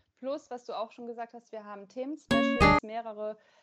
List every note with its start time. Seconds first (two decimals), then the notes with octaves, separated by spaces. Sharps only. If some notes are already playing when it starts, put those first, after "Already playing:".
2.31 A#3 C#4 C#5
2.60 D#1 D2 G3 D4 G#4 D#5